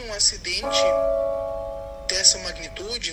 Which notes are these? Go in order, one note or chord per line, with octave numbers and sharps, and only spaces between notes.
C#4 D5 E5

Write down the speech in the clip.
um acidente dessa magnitude,